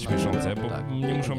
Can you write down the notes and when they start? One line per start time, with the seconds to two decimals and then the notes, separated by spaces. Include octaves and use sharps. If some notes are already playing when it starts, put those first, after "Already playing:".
0.08 D#3 E3 G3 A3 C4
0.33 D3 C4 D4 A4 C5
0.56 A2 A3
1.02 B3 G4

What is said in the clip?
śmieszące, przykład, bo tak. nie muszą